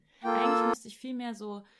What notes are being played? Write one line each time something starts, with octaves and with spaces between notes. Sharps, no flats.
A#3 F4 A4 G5
E6